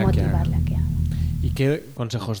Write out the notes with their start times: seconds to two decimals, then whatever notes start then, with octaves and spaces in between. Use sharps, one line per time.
0.05 E1 D#2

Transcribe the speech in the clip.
a, motivarle que a que haga. ¿Y qué consejos